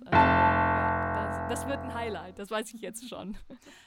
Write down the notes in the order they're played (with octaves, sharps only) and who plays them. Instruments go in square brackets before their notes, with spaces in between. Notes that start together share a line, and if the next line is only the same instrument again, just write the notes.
[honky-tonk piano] F1 A5